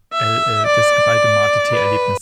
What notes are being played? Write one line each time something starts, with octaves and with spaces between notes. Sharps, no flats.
E5
D5
B4